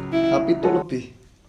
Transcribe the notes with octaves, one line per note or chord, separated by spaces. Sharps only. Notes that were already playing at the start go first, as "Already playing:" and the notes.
Already playing: C#2 C#3 F#3
E4
C#3 G#3 C#4 F#4 A4